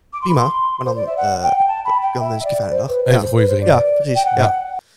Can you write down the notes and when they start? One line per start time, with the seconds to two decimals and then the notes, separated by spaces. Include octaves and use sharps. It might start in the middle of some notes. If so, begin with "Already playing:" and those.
0.13 D6
0.21 C6
0.28 B5
0.37 C6
0.84 C5
0.96 D5
1.06 E5
1.17 F#5
1.42 G5
1.57 G5
1.68 A5
1.85 B5
2.02 G5
2.20 E5
2.40 E5
2.44 D5
2.70 C5
2.88 B4
3.05 C5
3.22 C5
3.35 B4
3.48 C5
3.61 D5
4.15 G5
4.25 F#5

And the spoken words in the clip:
prima. Maar dan, k- dan wens ik je fijne dag. Even ja. goede vrienden. ja, precies. Ja. Ja.